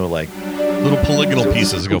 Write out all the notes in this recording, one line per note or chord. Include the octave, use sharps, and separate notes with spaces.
F#3 G3 D4
D5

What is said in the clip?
no like little polygonal So just pieces cool.